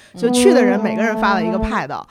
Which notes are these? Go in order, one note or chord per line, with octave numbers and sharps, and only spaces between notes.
B3
A3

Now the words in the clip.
就嗯去的人每个人发了一个 pad，